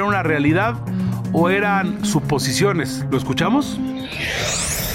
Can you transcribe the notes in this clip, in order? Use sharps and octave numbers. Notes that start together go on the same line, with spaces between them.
A#2
C#4
A#2
A#2
F#3
A#2
F#3
C#4
F#3
G#3
G#3
C#3
C4
C#3
C4
C#3
C4
G#3
C4
C4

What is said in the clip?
¿Era una realidad o eran suposiciones? ¿Lo escuchamos?